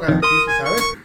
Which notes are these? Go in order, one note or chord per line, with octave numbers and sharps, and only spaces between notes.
F2 D#3
A#4 C6 D#6
G#5
C#6
C#6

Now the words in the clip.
garantizo, ¿sabes?